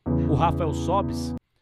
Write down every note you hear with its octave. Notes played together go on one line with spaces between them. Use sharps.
E2 C#3 E3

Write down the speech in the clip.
o Rafael Sobis,